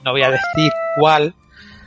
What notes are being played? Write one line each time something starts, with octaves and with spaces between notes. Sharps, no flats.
C#6
G5
F5
E5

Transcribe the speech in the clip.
No voy a decir cuál,